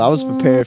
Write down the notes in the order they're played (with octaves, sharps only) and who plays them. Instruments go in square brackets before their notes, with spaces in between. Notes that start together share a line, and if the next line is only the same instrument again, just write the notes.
[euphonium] C4